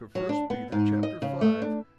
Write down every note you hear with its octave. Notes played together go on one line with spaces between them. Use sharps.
F#3
D4
B3
G#2
D#5
C#3
A3
D4